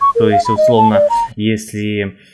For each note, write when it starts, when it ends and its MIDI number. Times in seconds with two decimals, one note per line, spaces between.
0.01 0.10 85
0.15 0.31 70
0.32 0.40 77
0.45 0.56 83
0.57 0.71 75
0.76 0.88 81
0.93 1.07 74
1.10 1.24 82